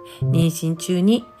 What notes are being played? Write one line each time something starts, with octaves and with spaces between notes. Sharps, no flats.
C3